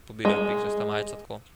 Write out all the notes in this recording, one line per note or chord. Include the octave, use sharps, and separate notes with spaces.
G#3